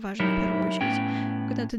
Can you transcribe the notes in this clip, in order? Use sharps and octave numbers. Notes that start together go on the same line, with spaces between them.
F#3 D#4 E4 G4 A#4 E5
A2 B3 C#4 G5